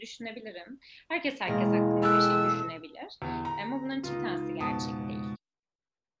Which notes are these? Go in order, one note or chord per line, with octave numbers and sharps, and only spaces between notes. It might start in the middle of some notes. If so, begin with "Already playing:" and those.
E1 G#3 A#3 A#6
A4 G5 E6 F#6
E2 D3 G4
A#5
C#2 D#4 F4
F2 B2 G#3 A5 D#6